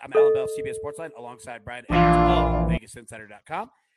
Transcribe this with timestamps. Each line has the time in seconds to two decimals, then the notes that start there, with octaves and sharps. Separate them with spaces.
0.15 A4 D#5
1.90 A#1 E3 D4 F4